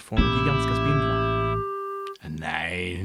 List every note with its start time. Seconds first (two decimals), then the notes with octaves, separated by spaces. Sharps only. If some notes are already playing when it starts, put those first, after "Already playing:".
0.18 A1 A#3 C#4 E4 G4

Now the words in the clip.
från gigantiska spindlar? Nej,